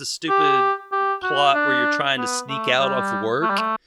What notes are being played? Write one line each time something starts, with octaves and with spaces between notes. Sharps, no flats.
G4
G4
F#4
D4
B3
A3
G3
A3
G3
A3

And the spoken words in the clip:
a stupid plot where you're trying to sneak out of work,